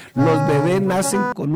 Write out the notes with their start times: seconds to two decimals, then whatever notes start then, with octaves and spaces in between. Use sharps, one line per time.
0.17 B2 C#4
0.52 C#3
0.86 B3
1.02 C#4
1.12 B3